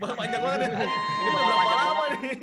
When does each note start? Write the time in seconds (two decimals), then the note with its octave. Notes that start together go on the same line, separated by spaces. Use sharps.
0.24 F#5
0.81 A#5 C6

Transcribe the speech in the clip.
bakal panjang banget. Ya. ini bakal berapa panjang lama nih?